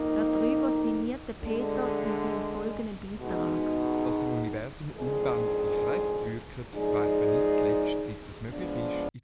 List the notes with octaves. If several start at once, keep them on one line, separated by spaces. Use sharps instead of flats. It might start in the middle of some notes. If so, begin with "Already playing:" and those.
Already playing: F2 D#3 A#3 D#4
D2 D3 G#3
B2 G#3 D#4
F2 D#3 G#3 D4 G#4
F3 G#3 D#4 G#4 D5
F3 G#3 B3 D4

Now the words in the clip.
Darüber sinniert der Peter in seinem folgenden Beitrag. Dass im Universum unbändige Kräfte wirken, weiss man nicht zuletzt, seit es möglich ist, in